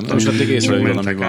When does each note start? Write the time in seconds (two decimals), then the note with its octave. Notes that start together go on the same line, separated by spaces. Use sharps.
0.13 A2
0.38 A2
0.62 C4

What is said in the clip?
Nem, nem is vették észre, hogy valami van.